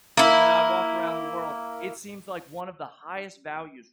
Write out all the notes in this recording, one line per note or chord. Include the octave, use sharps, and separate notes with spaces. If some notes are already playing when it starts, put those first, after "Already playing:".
A#3 E4